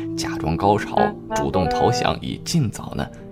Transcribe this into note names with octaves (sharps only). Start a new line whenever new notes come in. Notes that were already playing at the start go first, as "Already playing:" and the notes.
G#3
A3
C#4
B3